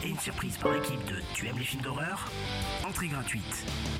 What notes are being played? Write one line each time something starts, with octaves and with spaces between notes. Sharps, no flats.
D4 A4 C5 C#5 C#6